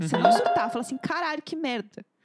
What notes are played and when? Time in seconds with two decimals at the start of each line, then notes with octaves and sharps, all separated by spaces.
0.14 B4
0.25 F5
0.35 G#4
0.46 F5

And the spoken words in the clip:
Você Uhum. não surtar, falar assim, caralho, que merda.